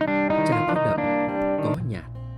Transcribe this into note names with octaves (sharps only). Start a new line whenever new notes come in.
D#4
G3 D4
D#4
D#3
F4
D#3 D4
D#4
A#3 D4
G3
D#3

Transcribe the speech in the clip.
Trà có đậm, có nhạt,